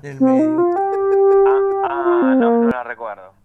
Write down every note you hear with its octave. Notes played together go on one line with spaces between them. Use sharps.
C4
D#4
F4
G4
F4
F4
C4
A#3